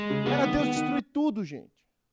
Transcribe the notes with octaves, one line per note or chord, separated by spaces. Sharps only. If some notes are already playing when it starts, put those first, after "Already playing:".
Already playing: G#3
C#3
C#3 B3
D#3
D#3 B3
D#3